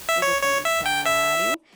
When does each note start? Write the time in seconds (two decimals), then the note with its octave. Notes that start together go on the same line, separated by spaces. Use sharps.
0.09 E5
0.22 C#5
0.43 C#5
0.65 E5
0.86 G5
1.06 E5